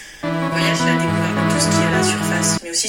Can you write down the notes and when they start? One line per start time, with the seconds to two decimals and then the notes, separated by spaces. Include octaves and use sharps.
0.23 E3 D4
0.42 C#4
0.52 E3
0.61 C#4
0.79 E3 B3
1.08 G#2
1.36 E3 C#4
1.55 D4
1.65 G#2
1.74 E4
1.92 G#2 F#4
2.21 E3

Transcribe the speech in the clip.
Le voyage, c'est la découverte de tout ce qui est à la surface, mais aussi